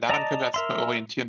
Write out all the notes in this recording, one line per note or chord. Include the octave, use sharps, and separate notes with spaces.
D5 D#5 A5 A#5
A#4 E5 C6